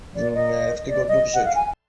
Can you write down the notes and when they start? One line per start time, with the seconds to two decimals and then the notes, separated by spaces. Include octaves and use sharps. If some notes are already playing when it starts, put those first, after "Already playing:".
0.16 D5
0.34 D#5
0.89 D5
1.08 D#5
1.34 F#5
1.45 F5
1.55 G#5